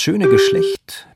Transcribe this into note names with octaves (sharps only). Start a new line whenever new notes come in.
G4